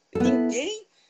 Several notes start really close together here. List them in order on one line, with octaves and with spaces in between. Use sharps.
A4 B3 E4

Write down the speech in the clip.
Ninguém